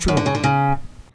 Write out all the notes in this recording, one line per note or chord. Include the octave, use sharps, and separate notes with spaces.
F#2
D3
C#3
D3
C#3